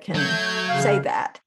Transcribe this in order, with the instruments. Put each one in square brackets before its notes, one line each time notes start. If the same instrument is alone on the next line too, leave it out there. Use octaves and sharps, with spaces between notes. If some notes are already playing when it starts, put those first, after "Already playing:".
[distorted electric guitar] F#3 [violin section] A3 G6 G#6
[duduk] C#3 [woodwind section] F5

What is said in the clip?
can say that